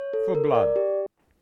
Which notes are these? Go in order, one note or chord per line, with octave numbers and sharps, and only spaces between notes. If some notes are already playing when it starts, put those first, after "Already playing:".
Already playing: C#5
A4
A#4
D5
G4